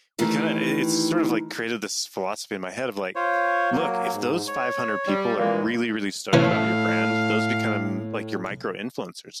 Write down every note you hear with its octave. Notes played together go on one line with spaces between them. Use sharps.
D#3 E3 A3 G4
F4 C5 C#5
F#3 A#3
G#2
C#5
G3
A#2 E3 G#3 A#3
A2 E3 A3 C#4 F5